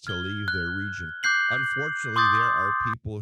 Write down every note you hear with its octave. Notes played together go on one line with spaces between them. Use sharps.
F6 G#6 G7
F#6
D6 F#6 G6 C7 F#7
C6 D6 D#6 G6 A6